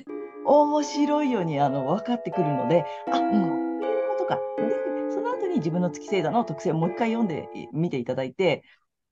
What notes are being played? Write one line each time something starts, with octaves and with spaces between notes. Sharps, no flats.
D4 F4 G#4
C4 G#4 D5 A5
G#4 B4 E5 G#5
G#4 D5 F5 A5
C4 E4 B4 F5 G#5
G#4 C5 G#5
D4 A4 C5 G#5
D4 F4 A4
F4 A4 E5 G#5
F4 A4 D5 G#5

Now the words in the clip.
面白いように、あの、分かってくるので、あ、うん、こことか。で、その後に自分の月星座の特性をもう一回読んでみていただいて、